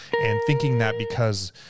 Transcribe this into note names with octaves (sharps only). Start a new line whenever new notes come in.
A#4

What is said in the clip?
and thinking that because